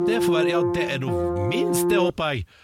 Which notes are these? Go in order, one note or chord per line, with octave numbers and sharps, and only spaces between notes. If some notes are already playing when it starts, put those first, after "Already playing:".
Already playing: F3
F3